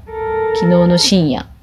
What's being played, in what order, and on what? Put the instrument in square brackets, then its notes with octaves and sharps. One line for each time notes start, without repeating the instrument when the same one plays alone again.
[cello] A4 A#4